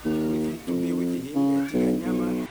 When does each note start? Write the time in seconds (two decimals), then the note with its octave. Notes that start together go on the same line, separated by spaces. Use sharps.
0.05 D#2
0.67 F2
1.35 C#3
1.73 B1
2.05 B1